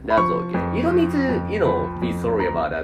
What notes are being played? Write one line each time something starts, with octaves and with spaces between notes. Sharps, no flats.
B5
F3 C#6
F2
F3
F2
F3 B5
F2
F3 A#5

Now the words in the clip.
that's okay. You don't need to, you know, be sorry about that.